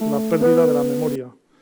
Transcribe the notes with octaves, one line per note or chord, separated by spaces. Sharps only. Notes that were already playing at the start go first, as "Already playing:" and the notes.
Already playing: A3 A4
B3 B4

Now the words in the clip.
la pérdida de la memoria.